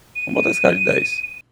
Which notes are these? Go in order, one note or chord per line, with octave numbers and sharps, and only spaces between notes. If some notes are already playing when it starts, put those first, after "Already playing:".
D#7